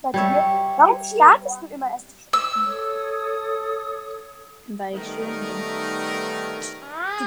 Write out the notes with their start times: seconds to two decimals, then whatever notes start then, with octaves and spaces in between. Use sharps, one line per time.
0.14 G3 C#5 E5
2.33 E6
2.65 A4 C#5 D#6
4.93 D#3 G3 A3 B3 D#4 A#4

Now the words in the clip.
zweite wir. Warum startest du immer erst das Spiel? Weil ich schön bin. Ah, Du